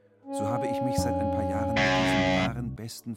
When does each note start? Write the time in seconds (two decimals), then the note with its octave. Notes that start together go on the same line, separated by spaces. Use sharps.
0.25 C#4
0.97 F2 D4
1.77 C2 F#2